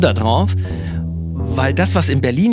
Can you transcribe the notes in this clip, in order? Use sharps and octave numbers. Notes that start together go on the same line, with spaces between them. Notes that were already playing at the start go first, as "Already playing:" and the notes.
Already playing: F#2
F#2
E2
G2
F#2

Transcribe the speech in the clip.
da drauf, weil das, was in Berlin